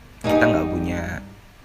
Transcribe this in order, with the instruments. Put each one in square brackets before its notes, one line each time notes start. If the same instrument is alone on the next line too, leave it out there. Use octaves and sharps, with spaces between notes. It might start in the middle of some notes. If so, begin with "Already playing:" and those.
[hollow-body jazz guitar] G#2 G3 D#4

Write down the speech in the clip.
kita nggak punya